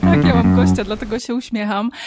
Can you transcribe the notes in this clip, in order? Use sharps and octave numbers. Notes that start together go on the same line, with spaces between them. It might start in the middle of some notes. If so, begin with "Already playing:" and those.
F#2
D3
F2
F2
F#2